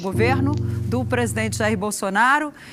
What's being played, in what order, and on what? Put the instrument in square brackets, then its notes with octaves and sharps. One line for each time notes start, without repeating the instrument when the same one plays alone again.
[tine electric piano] F#2 A#2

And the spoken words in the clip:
governo do presidente Jair Bolsonaro.